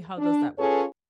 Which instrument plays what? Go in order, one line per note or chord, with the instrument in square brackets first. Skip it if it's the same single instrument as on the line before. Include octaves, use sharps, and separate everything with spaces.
[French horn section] D4
C#4 F4 G#4 A4 B4 C#5